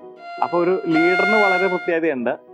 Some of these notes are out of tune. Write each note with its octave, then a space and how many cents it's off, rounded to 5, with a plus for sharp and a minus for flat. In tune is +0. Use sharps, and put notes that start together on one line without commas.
F5 -15
F5 +25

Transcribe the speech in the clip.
അപ്പൊ ഒരു ലീഡറിന് വളരെ പ്രത്യേകതയുണ്ട്.